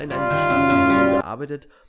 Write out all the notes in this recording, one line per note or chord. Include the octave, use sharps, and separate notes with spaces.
G3 F4
D#3
F#2
F#2
G3